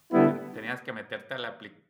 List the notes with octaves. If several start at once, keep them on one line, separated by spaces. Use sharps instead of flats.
D3 G3 B3 E4